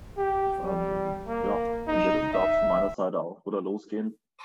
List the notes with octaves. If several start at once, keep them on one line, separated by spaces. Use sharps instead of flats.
G4
G3
A#3
D#4
E5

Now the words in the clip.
Ähm, ja, und jetzt darf es von meiner Seite auch wieder losgehen.